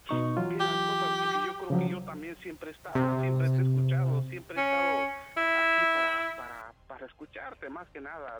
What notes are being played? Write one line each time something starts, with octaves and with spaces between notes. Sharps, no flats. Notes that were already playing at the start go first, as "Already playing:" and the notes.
B2 D#4 C#6
E3 F#3 F4
G4
C#3 F3 F#3
C3
C#4
E4